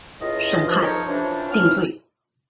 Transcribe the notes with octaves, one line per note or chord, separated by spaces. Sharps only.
C#2 A2 F4 D#5
G2 F3
C4 D#4 A4 A#4 C5 C#5
C3 E3 F3 C#4 D4
B3 C#4 F6